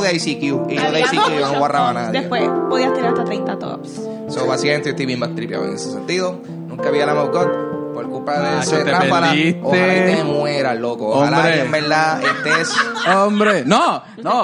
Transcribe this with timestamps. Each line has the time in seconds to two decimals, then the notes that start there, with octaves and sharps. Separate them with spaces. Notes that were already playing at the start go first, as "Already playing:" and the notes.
Already playing: E3
0.21 A#3
0.42 E4
0.52 E3 D4 F4
0.82 A#3
1.14 A#3
1.45 A#3
1.77 F3
2.08 F3
2.34 G4
2.40 C4 F4 A4
2.55 E4 G4
2.71 C4 F4 A4
2.87 A4 C5
3.03 F3 G4 A#4
3.34 C4
3.66 D3
3.97 A3
4.28 D3 A4
4.34 A#4
4.42 F4 A4
4.59 C4
4.90 E3
5.22 E3
5.53 C4 G4 A#4
5.85 C4
6.17 A#3
6.48 E3
6.78 A#3 C5
6.86 A#4
6.92 A4
7.00 G4 A#4
7.10 A#3 A4 C5
7.32 A#4
7.41 D3 A4 C5
7.73 D3
8.04 C4
8.36 F3
8.67 F3 G4 A#4
8.99 F3
9.30 F3
9.62 A#3
9.92 A#3 F4 A4
10.08 E4 G4
10.24 A#3 D4 F4
10.56 A#3
10.87 A#3
11.19 D3
11.49 D3
11.80 D3 D4
12.12 C4
12.44 A#3
12.75 A#3